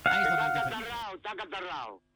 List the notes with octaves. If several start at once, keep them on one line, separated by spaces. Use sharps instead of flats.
F5 F#5